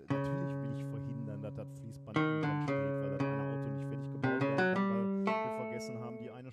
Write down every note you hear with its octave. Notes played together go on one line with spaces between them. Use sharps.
C#3
D#3
D3
C#3
C#3
C3
C#3
F#3
G3
A3